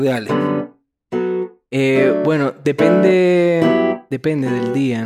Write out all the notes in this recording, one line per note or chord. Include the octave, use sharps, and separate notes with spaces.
F#2 D3 G3 B3
F#3 B3 F#4 A4
F#3 A3 D4
E3 A3 D4
G2 F#3 B3 E4 G4
G3 B3 F#4 B4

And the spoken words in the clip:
de Alex? Eh, bueno, depende, depende del día,